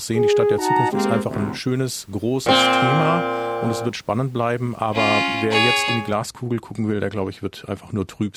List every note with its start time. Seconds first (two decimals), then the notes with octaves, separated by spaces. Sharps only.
0.15 G#4
0.59 D#4 F#4 D#5 F#5 A5 A#5
0.92 G#3 A#3 C4 G4
1.28 A1 D2 C3
2.46 A#2 C4
4.93 C#4 F4
5.51 G#4 C#5